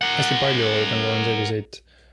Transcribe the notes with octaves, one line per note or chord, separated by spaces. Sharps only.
A#4 F#5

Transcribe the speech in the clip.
hästi palju nagu on selliseid